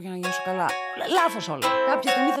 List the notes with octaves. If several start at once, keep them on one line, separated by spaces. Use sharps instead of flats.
F#4 C#5 G#5
F#4 C#5 G#5
A3 C4 E4 C5
A3 C4 E4 C5
C4 F#4 C#5 F#5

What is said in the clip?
για να νιώσω καλά. Λάθος όλο. Κάποια στιγμή θα